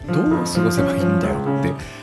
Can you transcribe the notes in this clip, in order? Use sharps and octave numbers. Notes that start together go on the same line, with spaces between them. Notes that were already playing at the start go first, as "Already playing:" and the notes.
F3
F2
F3
C#4
F3
C#2
C#3